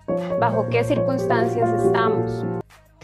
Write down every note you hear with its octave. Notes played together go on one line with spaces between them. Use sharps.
F3 C#5
C#5
A#2
C5
A#2
C#5
F3 C#5
G4
A#2 F4
F#4
A#2
F4
G4
F3 F#4
A4
A#2
F3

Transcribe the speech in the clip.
bajo qué circunstancias estamos,